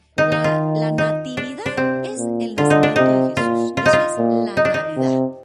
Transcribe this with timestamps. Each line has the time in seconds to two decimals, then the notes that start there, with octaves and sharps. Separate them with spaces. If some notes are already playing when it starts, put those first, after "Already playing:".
0.18 D#3 D#4
0.32 D#4
0.44 F4
0.98 D#4
1.37 D4
1.66 D4
1.77 C3 C4
2.17 A#2
2.58 D3 F4
2.70 D#4
2.83 D4
2.96 C3 D#4
3.37 A#2 F4
3.77 F4
3.86 D#4
3.93 F4
4.17 A#2
4.57 D#4
4.65 D4
4.74 D#4
4.97 C3